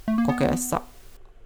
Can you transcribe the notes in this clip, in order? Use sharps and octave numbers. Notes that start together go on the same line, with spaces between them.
A3
A#3
B3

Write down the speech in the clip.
kokeessa